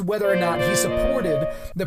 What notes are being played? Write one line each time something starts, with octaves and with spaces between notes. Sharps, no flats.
A#2 F3 A#3 C5 D5
C5 D5
C#5 D#5
C#5 D#5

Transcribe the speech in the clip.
whether or not he supported the